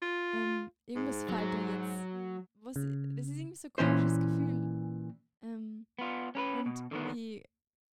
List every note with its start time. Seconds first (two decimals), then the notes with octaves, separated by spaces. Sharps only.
0.02 F4
0.96 G#2
1.29 F#3
2.76 C#3
3.78 A#2 E3 C#4 C5
5.99 B3 F4
6.35 C#4 A#4 B4
6.66 B2
6.91 D3 D#3 B3